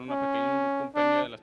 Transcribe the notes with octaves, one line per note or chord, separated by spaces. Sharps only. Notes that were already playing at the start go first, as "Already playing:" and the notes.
C#4
D4